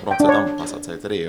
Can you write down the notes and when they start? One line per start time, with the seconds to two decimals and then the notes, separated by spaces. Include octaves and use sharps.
0.11 G5
0.20 D4
0.29 C#5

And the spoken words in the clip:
på något sätt anpassat sig till det